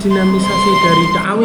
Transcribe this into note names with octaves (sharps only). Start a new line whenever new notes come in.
C6
C6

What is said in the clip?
dinamisasi dari dakwah